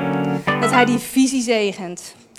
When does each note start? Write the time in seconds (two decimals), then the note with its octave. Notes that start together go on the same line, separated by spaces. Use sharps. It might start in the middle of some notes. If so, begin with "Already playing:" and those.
Already playing: D3 F#3 A#3 C#4
0.47 D3 G3 B3 D5
0.63 E5
0.73 F5
0.78 F#5